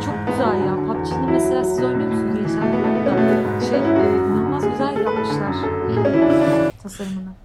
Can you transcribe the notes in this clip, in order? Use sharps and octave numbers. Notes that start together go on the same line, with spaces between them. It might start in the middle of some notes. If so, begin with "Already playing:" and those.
Already playing: E2 G#2
G#2
G#2 B3
B3
F#3
D3
D3
E2
E2
F#3 E4
F#3
F#3
B2
A2
A2
A2
E3
B2 A3
B3
G#3
A3
B2 B3
C#4
B2
A3
G#3 B3
G#2
G#2 B3
C#4
G#2
E4
F#2 F#4
F#2
D3
D3
G#3 G#4
G#3
G#3 A4
B4
A2 A4
D3
F#2
F#2 A4
F#3
G#3 G#4
C#4
E3 E4
D4
C#3 E4
D4
E3
D4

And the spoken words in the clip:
çok güzel ya. PUBG'nin mesela siz oynuyor musunuz gençler bilmiyorum da şey e, inanılmaz güzel yapmışlar Hı hı. tasarımını.